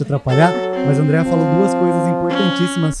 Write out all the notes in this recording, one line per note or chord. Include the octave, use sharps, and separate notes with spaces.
F#3 A4
C4
F3
C#4